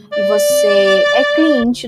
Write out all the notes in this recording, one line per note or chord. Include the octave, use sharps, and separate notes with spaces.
D5